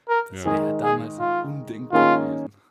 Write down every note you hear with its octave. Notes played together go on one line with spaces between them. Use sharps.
A#4
D#3 G#3 D#4 G#4 A#4
G#4
F4
D#3 A#3 C#4 F4 G#4